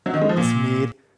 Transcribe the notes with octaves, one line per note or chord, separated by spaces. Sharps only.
F#3
D#3
G#3
F3
A#2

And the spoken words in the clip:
dass wir